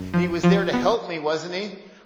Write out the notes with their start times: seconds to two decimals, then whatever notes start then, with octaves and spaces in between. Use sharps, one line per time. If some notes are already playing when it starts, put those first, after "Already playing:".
Already playing: F#2
0.14 F3
0.43 F3
0.73 B3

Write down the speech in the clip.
He was there to help me, wasn't he?